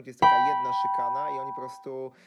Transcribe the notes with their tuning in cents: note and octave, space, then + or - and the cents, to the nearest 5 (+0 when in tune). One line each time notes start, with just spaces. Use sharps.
G5 -10 B5 -10